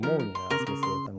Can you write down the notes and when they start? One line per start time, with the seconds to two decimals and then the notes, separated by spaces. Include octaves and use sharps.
0.03 F3 A#4
0.19 A#4
0.35 C6
0.50 C#3 A#4
0.60 C3
0.67 C#3 A#4
0.83 C6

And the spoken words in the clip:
молния, а смысла там